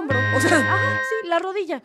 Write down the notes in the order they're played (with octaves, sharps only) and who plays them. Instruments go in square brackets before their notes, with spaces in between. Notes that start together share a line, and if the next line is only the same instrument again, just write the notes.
[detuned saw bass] G#2 [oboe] C5 [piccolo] A#6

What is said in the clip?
hombro. O sea, Ajá, sí, la rodilla.